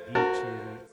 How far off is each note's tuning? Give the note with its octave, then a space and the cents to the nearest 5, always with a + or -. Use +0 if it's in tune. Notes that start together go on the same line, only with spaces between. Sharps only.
F#4 +0 A#4 +0 A5 +30